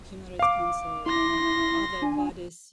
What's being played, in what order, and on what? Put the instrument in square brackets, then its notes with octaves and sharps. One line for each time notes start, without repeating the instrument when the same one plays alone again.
[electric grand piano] F5 D6
[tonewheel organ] E4 [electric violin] C6 A#6
[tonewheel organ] D4 G#5